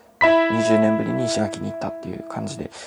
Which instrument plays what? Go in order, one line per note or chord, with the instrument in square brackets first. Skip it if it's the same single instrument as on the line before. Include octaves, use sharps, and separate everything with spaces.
[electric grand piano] E4 E5 B5 B6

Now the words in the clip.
20年ぶりに石垣に行ったっていう感じで、